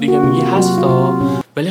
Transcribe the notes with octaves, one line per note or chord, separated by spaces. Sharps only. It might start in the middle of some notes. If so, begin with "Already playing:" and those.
Already playing: A#3
F#4
C3 F4
F4
F#3 F#4
F4
C3
A#2 C#4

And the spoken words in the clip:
دیگه میگی هستا ولی